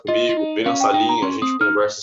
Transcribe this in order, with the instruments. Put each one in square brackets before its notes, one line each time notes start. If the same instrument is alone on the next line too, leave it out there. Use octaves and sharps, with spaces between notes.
[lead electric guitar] F4 [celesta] D#5
[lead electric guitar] F4
D#4
[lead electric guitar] C#4 [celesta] F5
[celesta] G5
[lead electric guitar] D#4 [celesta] G5
[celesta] A#5
[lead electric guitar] C#4 [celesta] C6
[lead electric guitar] C4 [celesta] D#6
[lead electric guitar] D#4 [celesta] F6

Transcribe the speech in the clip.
comigo, vem na salinha, a gente conversa